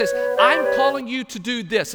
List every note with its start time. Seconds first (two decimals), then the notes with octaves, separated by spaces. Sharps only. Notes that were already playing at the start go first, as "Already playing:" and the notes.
Already playing: B4 C#5
0.11 B3
0.36 G3 C5 D5
0.62 C3 B4 C#5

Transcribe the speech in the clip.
It says, I'm calling you to do this.